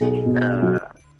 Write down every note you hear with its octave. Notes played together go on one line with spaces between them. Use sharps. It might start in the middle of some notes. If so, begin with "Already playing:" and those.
Already playing: B1 G#4
B2
F#3